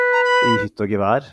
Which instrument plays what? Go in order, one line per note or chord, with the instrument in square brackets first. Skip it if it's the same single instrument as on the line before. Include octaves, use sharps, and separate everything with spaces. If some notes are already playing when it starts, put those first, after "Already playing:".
Already playing: [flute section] B4
[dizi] A#5
B5